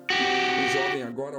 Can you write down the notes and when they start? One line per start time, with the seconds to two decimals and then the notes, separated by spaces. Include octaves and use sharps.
0.10 F#4 G4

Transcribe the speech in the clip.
O jovem agora